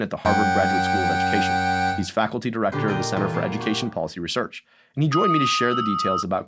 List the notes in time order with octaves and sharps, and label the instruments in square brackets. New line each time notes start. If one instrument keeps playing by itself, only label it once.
[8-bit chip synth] F#2 F#5 G5
[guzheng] A#2 D3 G4 B4 C5
A#4 D5 D#5 G5 A#5
A#2 E3 A3 D#4 F4
A#2 A#3 B3 F5 A5
A#3 F#4 G4
[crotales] D#6
D#6
E6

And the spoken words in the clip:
at the Harvard Graduate School of Education. He's faculty director of the Center for Education Policy Research. And he joined me to share the details about